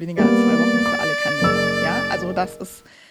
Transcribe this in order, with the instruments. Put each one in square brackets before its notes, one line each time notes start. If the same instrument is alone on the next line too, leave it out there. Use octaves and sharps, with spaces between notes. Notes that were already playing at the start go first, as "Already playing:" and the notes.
[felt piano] G3 A#3 B3 [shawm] D5
[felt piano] D6
F#1 E6